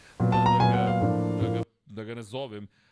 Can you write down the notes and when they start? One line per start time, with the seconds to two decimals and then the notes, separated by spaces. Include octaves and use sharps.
0.20 A#2 F#3 B3
0.32 A5
0.46 A#5
0.60 A#2 F#3 B3 G#5
0.74 F#5
0.87 F5
1.01 A2 F3 A#3 D4 F4
1.40 A2 F3 A#3 D4 F4